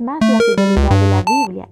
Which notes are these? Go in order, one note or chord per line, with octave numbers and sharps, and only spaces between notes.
A3
A#4
G3
C#2
G2
A5